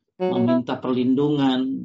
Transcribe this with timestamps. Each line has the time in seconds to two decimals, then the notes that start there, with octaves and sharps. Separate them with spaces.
0.21 F#3
0.34 F#3
0.47 E4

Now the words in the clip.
meminta perlindungan